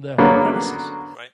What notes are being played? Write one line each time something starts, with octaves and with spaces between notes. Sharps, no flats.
D3 F#3 A#3 B3 C#4 D4